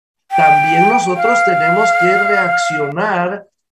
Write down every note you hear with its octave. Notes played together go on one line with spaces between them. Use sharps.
G5
F5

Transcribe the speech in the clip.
también nosotros tenemos que reaccionar